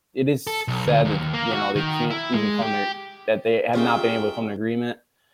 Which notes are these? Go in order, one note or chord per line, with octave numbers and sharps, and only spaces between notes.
A4
B1
D2
D#2
A#3
F#4
D#3
E4
G#3
G4
G3 C#4 D#4 F4 G#4 E5 G5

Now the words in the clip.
it is sad that you know they can't even come to that they have not been able to come to agreement